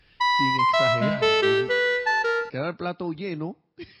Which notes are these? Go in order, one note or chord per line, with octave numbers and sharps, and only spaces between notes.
B5
C6
E5
G#3
A4
G4
B4
A5
A#4